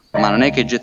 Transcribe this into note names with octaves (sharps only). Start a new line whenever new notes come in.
C#2 D5 D#5 F5 G5 A#5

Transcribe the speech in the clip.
ma non è che Jet